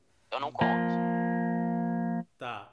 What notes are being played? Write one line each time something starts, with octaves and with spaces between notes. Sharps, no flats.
F3 A#3